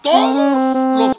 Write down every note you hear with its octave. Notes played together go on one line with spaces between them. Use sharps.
C4
C#4
C4
C4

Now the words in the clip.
todos los